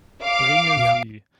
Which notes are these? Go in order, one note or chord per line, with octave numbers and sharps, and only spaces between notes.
F5 D6